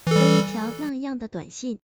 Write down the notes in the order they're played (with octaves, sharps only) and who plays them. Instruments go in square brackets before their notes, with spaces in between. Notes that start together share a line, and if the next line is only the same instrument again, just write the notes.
[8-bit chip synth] E3
A4
G3